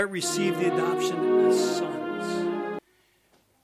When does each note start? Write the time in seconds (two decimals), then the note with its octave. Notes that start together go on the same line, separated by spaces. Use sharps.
0.22 D#3 F#3 B3 F4
0.67 F#4
1.12 D#3 G#3 B3 D#4 F#4
1.57 F4
2.02 F3 G#3 D4 F4
2.48 G#4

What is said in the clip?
receive the adoption as sons.